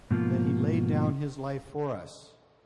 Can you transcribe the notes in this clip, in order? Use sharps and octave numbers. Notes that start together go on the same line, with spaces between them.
G#2 B2 F3 A#3 F4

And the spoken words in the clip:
that he laid down his life for us,